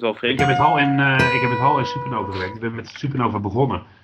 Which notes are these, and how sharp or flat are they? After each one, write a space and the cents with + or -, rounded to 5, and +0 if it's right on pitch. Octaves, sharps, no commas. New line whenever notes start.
F5 +45
B4 -20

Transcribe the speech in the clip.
het wel vreemd ik, heb met. Hal en, ik heb met Hal en Supernova gewerkt. Ik ben met Supernova begonnen.